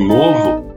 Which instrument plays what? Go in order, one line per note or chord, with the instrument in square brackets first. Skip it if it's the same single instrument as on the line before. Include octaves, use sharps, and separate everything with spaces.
[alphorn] D#4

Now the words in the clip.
novo,